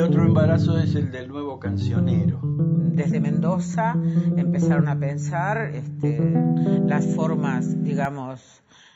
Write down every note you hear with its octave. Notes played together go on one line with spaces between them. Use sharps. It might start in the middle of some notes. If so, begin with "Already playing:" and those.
Already playing: F3
D3
G2
A2
G2
B2
F3
E3
C3
D3
E3
F3
A3
F3
F3
E3
E3
F3
F3
F3
E3
D3
D3
E3
B3
G3